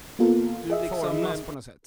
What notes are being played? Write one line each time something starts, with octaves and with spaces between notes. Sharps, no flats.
A#3 B3 F4 A4 A#4
G#4 D#5 E5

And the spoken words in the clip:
du liksom Formas eh, på något sätt.